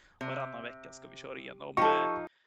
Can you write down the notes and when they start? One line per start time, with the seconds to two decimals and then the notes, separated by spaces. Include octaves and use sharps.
0.21 C3
1.77 F3 D#4 G4 A4 C#6